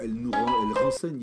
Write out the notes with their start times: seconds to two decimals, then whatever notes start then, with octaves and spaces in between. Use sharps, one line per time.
0.33 C#4
0.47 B5
0.76 C5